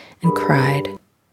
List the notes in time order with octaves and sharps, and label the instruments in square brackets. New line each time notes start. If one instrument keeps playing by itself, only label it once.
[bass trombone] G2 [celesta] G#4 A#4 B5